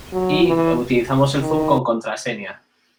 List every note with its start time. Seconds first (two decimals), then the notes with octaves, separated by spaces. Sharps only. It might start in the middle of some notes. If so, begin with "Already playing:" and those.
0.13 F#3
0.45 E3
1.40 D#3